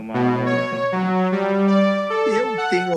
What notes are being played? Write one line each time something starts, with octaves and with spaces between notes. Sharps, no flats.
B2
C#5
F#3
G3
D5
A4
F#5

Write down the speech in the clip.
uma obra fantástica. Eu tenho a